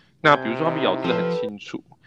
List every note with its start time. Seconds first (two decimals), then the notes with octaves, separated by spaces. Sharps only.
0.25 C3 G#5 G6 G#6
0.65 D#4 E4 D#5
1.04 F3 G4 A4 B4